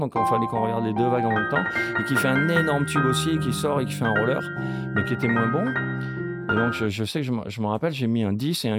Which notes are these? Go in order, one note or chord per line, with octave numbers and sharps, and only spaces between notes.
A#1 G5 C6
G3 F5 A#5
F3 G5
G5
A#6
A#1 D#6 G6
F6 A#6
A#6
A#2 G6 C7
F6 A#6
G3 F6 A#6
G6 C7
D#2 F6 A#6
D#2 D#6 G6
G1
G1
G6
F3 F6 A#6
C2
G3 F6 A#6
C7
A#6
C3 D#6 G6
G6
C2 F6 A#6
F3
F6
F2 D#6 G6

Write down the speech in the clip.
Donc il fallait qu'on regarde les deux vagues en même temps. Et qui fait un énorme tube aussi qui sort et qui fait un roller mais qui était moins bon. Et donc je, sais que je, je me rappelle j'ai mis un 10 et un